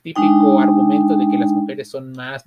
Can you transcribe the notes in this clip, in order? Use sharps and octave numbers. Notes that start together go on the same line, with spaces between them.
G#3 D4 D#4 G5